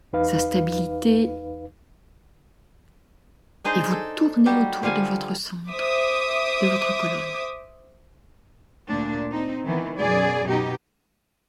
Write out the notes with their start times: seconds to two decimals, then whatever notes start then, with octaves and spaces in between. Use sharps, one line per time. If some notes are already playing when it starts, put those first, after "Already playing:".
0.13 E2 D#4 B4 F5
3.64 D4 D#4 G#4 C5 D5
3.91 A4
4.46 F#3 G3 G4
4.82 D3 F3 G3 F5 G#5
5.69 C5 E5 D6 D#6
8.89 D2 A#2 D4
9.31 C4 D#4
9.64 D#3 E3 B3
9.97 F#2 B2 G#4 D5
10.48 B2 D#4 G4